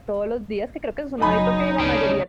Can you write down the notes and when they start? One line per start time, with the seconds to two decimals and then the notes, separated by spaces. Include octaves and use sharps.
1.20 F#1 F#3 D#4 D#5 G#5 B5
1.80 D2 C#3 C#4 D4